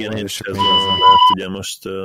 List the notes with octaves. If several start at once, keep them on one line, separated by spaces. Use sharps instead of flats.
B5